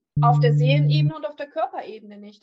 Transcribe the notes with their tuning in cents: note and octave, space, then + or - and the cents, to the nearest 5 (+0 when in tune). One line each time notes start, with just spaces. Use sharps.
D3 +0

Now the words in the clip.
Auf der Seelenebene und auf der Körperebene nicht.